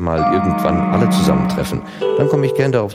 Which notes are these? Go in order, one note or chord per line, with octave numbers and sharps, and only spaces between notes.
D#3 F#3 G#3 F5 D6
G4 A4 B4